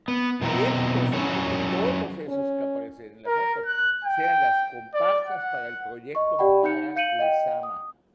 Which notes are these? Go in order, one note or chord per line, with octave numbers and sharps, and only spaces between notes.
B3
B2 F#3 C4 E4 A#4
F#3 C#4 E4 F#4 A4 C#5
C#4
A#4
F#6
G5
D5
F#5
D#5 C#6
G4 D5 F#5 G5 B5
D#4 F#5 G6 C#7
F5 G6 C#7 D#7 F#7
D#5 F#5 G5
D#6